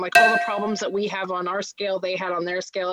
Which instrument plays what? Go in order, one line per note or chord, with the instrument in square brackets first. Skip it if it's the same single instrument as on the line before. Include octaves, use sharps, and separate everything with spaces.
[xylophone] F5 G6 E7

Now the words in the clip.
Like all the problems that we have on our scale they had on their scale.